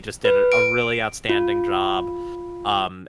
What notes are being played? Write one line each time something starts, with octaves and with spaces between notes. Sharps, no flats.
B4
D7
F4